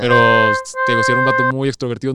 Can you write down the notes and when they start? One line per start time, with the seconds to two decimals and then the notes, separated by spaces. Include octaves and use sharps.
0.09 C5
0.76 C5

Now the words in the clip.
Pero, te digo, sí era un vato muy extrovertido.